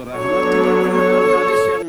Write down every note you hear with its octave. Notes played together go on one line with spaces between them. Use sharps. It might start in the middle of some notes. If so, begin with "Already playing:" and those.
F#3 B3 D4 A4 C#5
A4 C#5